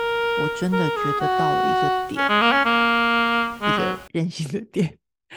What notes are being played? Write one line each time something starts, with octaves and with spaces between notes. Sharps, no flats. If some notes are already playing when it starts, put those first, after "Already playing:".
Already playing: A#4
A#4
G#4
F#4
C#4
G#3
A#3
C#4
A#3
G#3
F#3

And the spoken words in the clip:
我真的觉得到了一个点，一个任性的点，